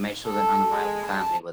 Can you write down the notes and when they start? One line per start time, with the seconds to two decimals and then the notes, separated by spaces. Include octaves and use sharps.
0.25 A4
0.70 G#3
1.05 A5